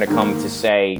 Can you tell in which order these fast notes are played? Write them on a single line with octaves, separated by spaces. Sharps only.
G#2 D#3 A#3